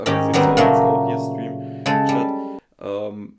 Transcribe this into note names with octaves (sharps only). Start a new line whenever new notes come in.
G#2 D#3 C#4 D#4 G4
D#3 F#3 G3 B3 C4
A#2 C#3 F#3 A3 A#3
C#3 G#3 A4
G3